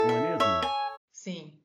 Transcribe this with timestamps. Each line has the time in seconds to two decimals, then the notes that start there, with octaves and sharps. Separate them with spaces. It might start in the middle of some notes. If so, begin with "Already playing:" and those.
Already playing: E4 A4
0.09 E5
0.40 C#5 E5
0.62 G#5